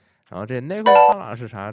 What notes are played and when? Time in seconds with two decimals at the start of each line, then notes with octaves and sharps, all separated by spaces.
0.86 B4 D5 F#5 B5
0.95 A5